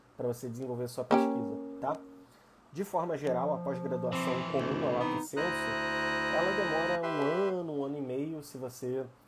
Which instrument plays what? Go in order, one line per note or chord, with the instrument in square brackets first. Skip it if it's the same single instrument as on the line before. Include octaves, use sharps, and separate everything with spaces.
[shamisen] A#3 C#4 G4
[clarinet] F3
[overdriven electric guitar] C3 E3 [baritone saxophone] C4
[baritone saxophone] D2
[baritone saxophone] B3 [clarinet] D#4
[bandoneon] D2 E4 C5 A#5 D#6 F#6
G4 B4 E5 C6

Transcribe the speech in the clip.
para você desenvolver sua pesquisa tá? De forma geral a pós-graduação comum a lato senso ela demora um ano um ano e meio se você